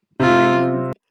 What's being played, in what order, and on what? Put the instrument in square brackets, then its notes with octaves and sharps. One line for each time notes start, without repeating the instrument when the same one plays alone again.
[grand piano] C3 C4 [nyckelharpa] F4